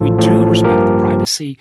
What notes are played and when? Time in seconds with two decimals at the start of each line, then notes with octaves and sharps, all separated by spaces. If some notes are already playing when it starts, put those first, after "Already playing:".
Already playing: A1 A2 F3 F4 A4
0.18 A1 A2 F3
0.64 G2 F3 A#3 G4 A#4